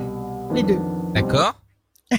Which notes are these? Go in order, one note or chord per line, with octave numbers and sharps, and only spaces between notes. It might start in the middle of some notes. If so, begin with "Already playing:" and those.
Already playing: C2 B2 G3
F2 D#3 B3 D4
B2 G3 C4 D#4